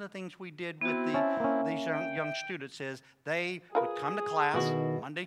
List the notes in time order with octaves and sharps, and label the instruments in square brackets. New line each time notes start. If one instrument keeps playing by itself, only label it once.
[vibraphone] B3 F#4 [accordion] C4 E4
[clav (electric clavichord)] C#4 A5 [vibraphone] E5
[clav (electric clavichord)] A#3 C#4
[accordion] G5
[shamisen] F4 A#4 B4 [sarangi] G#4
[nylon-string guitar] B2 E4 F#4 [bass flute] D#3